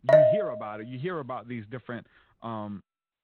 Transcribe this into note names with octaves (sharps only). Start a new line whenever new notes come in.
D#5 E5